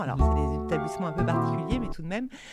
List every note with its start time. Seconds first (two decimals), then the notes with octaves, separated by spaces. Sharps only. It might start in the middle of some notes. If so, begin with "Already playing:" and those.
0.19 D2 A3 F#4
0.72 G4 F5 C#6
1.18 A#2 D#3 G4
1.32 C4 E4 F#4
1.71 D3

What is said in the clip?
Alors, Mhm. c'est des établissements un peu particuliers, mais tout de même,